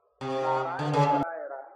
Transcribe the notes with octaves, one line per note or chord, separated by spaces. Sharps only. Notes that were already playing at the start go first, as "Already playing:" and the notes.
C3
D3
C#3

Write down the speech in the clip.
नारायण परायणा